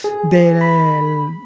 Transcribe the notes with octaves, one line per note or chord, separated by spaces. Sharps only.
G#4
B5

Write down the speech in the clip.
del,